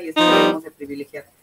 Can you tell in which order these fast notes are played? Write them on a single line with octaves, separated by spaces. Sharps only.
D#4 F3 B3 G3